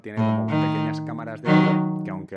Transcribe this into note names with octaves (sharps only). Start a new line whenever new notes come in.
A2
D#3
D#3 F#3